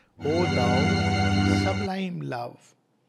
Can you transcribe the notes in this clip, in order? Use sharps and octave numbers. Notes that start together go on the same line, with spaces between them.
E2 G2 F#5 F6 C7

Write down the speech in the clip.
O thou sublime love,